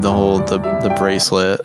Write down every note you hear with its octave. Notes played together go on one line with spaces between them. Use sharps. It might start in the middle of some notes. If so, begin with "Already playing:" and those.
Already playing: E2 E3
E2
G3 D5
G3 E5
G3 G5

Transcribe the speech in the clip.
the whole the the bracelet.